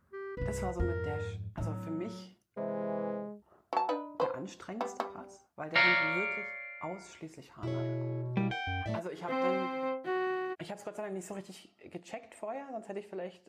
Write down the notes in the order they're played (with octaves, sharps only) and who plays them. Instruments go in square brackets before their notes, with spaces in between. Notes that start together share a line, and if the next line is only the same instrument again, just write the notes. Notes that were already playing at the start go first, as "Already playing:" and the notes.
[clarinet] G4
[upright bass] C2 G2 [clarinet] B4
[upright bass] F2 G#2 [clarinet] A#4
[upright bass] A2 C4 [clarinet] F#3
[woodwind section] C3 E3 [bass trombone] G#3
[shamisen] F#3 A5
D4 D#4 B4
B4 C5
G3 B3
G3
[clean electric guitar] C#5 D5 F5 A#5
[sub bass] B2 [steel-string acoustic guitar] E4 G#4 C#5
[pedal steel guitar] G3 [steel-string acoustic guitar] A#3 E4 A#4
[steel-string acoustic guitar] F#5 [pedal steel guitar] G5
[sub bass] F#2
[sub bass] A2 [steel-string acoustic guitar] A3 D5 E5
[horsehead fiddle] C4 C5
F#4